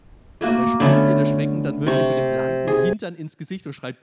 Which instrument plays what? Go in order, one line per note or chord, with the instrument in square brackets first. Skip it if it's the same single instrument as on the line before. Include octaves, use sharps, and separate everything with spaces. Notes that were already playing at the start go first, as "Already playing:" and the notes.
[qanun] A3 A#3 F#4
D3 A3 B3 C#4
C3 C#6
G#4